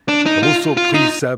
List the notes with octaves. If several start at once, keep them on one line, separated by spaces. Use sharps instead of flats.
D4
D#4
F4
F4
D#4